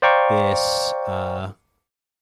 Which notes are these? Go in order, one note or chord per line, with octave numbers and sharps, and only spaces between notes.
C5 D5 F5 G5 A#5 C#6